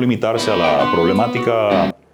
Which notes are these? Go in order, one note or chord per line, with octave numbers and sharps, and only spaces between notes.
B3 E4
A4 F#5 G5
B3 D4 B4 C6
F#4
G3 A#3 C#4 F#4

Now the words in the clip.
limitarse a la problemática